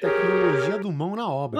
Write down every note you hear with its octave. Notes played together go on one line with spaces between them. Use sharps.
G4 G#4 A#4 C#5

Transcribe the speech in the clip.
tecnologia do mão na obra.